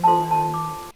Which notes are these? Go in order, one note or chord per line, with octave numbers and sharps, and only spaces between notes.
A5
D4 F4 A4 C5 C6
A5
D6